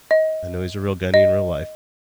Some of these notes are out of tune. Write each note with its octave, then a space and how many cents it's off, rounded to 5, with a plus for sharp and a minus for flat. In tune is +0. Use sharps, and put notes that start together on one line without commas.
D#5 +25
D#5 -5